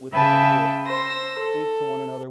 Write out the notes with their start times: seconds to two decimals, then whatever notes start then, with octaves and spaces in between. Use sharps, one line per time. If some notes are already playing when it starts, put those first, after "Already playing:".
0.13 C#3 B4 E5 G5 A5
0.87 C5 E6 A#6
1.40 A4